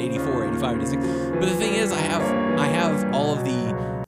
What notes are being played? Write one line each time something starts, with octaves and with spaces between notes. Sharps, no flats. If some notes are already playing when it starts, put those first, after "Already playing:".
Already playing: C#3 F3 C5
D#2
A#3
C#3
F3
E3
G3
G2
A#3 C#5
E3
G3
B2
F#3
C#2